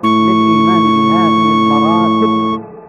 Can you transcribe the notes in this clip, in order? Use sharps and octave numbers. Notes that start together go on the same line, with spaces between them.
A2 C#6